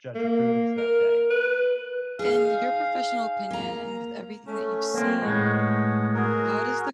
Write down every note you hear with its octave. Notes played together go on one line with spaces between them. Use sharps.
A#3
A#4
B4
D#4 G#4 F5
A#3 A#5
A3 C#4
A#3 C4
A2 G#3 B3 C#5
F#4 G#4 A#4